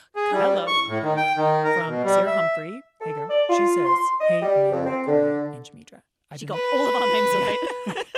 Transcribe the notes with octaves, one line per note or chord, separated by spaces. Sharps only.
G#4
G3
C#6
A2
D#3
G5
D#3
A#4
B2
G3
E5
A4
D5
F4
C6
D#5
G3
F2
C4
D3
B4